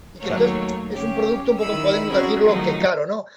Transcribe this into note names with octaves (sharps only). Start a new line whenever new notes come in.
D#2 F#3 A3 A#3 C#5
C#3 C#4 G4
D#3 E4 B5 E6
C4 C#4 F#4 G#4 A#4 E5
D#3 F3 F#3 A3 D#4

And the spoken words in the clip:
Y que entonces es un producto un poco, podemos decirlo, que caro, ¿no?